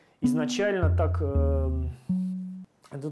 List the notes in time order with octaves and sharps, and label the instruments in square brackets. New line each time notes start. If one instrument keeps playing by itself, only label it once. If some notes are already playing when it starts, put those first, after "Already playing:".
[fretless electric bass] B3
F2
D#2
F#3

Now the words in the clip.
изначально так, э, ну,